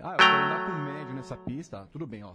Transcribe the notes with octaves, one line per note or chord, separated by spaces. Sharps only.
F#3 A3 G5 A#5